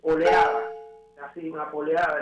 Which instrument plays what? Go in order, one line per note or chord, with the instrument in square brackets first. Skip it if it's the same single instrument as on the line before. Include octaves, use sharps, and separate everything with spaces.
[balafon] A4 F5 G#5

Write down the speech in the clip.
oleada, casi una poleada,